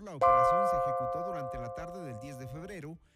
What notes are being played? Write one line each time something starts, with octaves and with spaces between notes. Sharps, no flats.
C5 F5 C6 D6